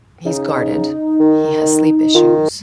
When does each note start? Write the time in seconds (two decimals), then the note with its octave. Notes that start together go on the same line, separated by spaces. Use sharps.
0.25 C#3 D#4
1.20 D#3
2.15 D#3 F4